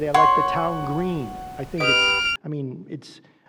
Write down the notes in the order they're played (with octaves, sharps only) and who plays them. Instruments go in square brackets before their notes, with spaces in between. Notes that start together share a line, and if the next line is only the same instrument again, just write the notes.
[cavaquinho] C#5 [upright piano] F#5 [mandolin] C6
[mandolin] G4 B4 D#5 [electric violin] F6 D7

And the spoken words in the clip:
They have like the town green. I think it's, I mean, it's,